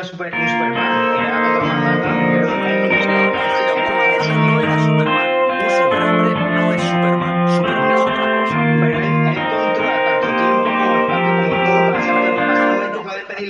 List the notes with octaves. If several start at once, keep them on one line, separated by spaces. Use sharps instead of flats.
A#3 F4 A#4
A#3 D#4 A4 C5
A#3 D#4 A4 C5
D3 F3 A#3 D#4
D3 F3 A#3 D#4
G3 C4 D#4 A#4
G3 C4 D#4 A#4
C4 D#4 A#4
C4 D#4 A#4
D#3 A3 D#4 A#4
D#3 A3 D#4 A#4
C4 F4 C5
C4 F4 C5
F3 A3 D4 A4
F3 A3 D4 A4
F3 C4 F4
F3 C4 F4
A3 C4 G4 C5
A3 C4 G4 C5
D#3 A#3 F4
D#3 A#3 F4
C4 D#4 A#4
C4 D#4 A#4
A#3 D#4 G4 C5
A#3 D#4 G4 C5
F3 C4 G4 A#4
F3 C4 G4 A#4
A#3 D4 F4 C5
A#3 D4 F4 C5